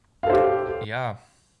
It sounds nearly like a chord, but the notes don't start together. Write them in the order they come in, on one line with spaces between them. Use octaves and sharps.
F5 A4 C5 G4